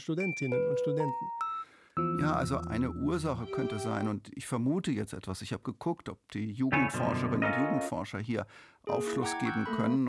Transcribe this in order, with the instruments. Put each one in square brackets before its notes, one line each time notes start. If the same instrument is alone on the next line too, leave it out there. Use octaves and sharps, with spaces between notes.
[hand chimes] D7
B4
A#5
E6
[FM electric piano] E2 F3 [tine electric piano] E6
[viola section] G4 E5 G5
[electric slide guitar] E2 C#3 A3 E4 C#5 G#5
F#2 B2 D3 F3
C#4 F4 A4 A#4 D#5
[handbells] A#3 G#4
E4
F#5 G5 A#5 D6 G#6
C#6 E6 F#6 G6
A3 A#3 A4 B5